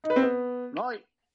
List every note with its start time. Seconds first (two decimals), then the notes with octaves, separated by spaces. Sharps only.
0.04 D#4
0.10 B4
0.16 C4
0.22 B3